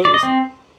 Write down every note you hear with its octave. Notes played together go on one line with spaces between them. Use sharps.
D5
D#5
C4